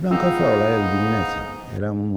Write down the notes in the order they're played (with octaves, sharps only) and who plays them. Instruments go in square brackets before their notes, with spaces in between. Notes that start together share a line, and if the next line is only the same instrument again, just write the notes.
[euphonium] G#2 [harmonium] B3 F5 [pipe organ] D#4 [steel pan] F4 G5 E6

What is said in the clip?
beam cafeaua la el dimineața. Eram